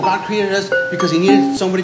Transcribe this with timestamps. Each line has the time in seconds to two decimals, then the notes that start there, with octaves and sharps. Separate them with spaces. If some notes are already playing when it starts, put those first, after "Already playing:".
0.03 A#5
0.72 C5
1.00 D6
1.28 C#4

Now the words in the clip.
God created us because He needed somebody